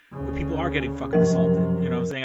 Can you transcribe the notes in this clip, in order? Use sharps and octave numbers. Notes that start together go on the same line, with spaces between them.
D2 C#3
F#2 C3 F3 A#4